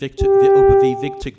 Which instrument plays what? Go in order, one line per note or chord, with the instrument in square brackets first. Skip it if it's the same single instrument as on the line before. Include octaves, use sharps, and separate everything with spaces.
[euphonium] G4